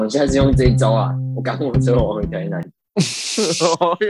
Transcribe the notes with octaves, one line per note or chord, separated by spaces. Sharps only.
E3
C3
C3
C3
C3
E3
E3